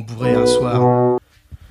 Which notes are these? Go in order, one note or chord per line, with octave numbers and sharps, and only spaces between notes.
B1 B3 B4
B2